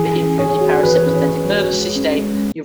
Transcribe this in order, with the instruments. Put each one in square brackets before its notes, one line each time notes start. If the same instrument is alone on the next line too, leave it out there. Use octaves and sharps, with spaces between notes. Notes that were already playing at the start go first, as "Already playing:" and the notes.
Already playing: [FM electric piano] E3 [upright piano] G#4
[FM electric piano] C#4
[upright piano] G#4 [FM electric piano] C#5
[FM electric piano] F#4
[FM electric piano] E3 [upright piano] B4
[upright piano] C#5
[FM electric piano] C#4 [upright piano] B4
[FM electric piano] C#5
F#4
G#3
C#4
G#3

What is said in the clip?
beïnvloedt je parasympathetic nervous systeem. Je